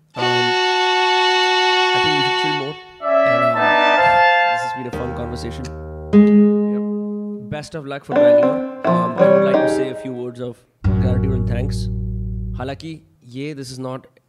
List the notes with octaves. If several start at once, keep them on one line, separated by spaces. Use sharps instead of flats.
F#4 A5
C#4 D5 E5
B3 D4 D#4 E5 A5
C5 F5 A5
D#2
G#3
B3 D4
C4
F3 E4
E3 G3 C#5
D#4 G4 G#4
A1 F#2